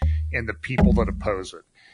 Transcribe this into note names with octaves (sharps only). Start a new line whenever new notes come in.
D#2
G#1 D#2 F3 G3 G#3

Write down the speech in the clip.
and the people that oppose it.